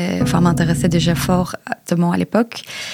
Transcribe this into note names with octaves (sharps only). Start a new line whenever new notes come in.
D#1 A#1 C#3 B3